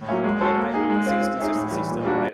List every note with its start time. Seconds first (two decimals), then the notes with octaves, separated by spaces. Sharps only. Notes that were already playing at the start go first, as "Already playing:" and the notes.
Already playing: A2
0.08 F#3 A#3 C#4 E4
0.24 G#3
0.41 C#4 F#4 A4 C5
0.57 A#3
0.74 D#4 G#4
0.90 G#3
1.06 C4 F4
1.22 C4
1.39 D#4 G#4 C#5 E5
1.55 A2
1.71 E3 G3
1.88 A#2
2.05 G3 A#3 D4 F#4